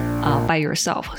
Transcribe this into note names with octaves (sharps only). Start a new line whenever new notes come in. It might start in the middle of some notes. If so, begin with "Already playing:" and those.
Already playing: A#1 D4
A#2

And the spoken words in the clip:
uh, by yourself.